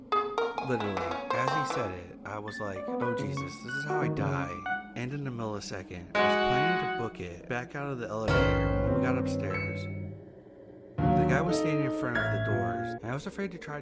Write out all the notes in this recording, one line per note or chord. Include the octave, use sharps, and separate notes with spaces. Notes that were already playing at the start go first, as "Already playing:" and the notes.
G#4
A#4
G#5
E4
E3
C#4
C5
C4
E3
A6
D5
B3
B4
C#3
C#6
F#6
F#4
D#3
C#3
D6
F#5
G#3 F#4 F#5
A#1 E2 G#2 D#3 C#4 B4 C5 F6
G2 D#3 C4
E6 C#7
D#2 D3 F#3
D#4 A4
A1 E5 F6 G#6
A#2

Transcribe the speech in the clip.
Literally, as he said it, I was like, oh Jesus, this is how I die. And in a millisecond, was planning to book it back out of the elevator when we got upstairs. The guy was standing in front of the doors, and I was afraid to try